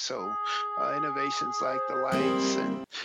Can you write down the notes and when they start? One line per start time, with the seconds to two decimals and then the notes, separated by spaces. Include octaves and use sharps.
0.16 G#4
1.64 C5
2.12 G3 A#3 C4 E4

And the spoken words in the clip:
So, uh, innovations like the lights and